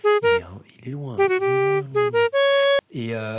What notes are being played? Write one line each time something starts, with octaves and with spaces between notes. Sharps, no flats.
G#4
A#4
G4
F#4
G4
G#4
A#4
C#5